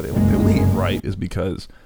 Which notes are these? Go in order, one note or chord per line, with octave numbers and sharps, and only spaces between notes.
F#1 C2 G2 G#3 A#3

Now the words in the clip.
they they leave. Right, is because